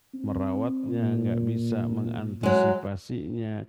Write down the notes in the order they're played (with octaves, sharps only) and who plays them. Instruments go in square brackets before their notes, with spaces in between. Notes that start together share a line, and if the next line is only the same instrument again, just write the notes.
[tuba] C4
A#2
[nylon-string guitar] F#3 G#3